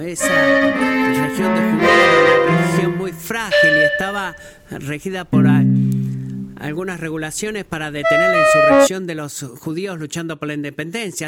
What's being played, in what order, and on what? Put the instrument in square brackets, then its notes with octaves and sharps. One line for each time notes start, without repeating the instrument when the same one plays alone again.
[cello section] C#4 D5 D#5
C4 A4
F#3 A3
F4 G4 B4 C5 D#5
E3 F#3 F4
[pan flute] D5
[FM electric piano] C3 G3
[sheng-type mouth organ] E5
D#5
C#4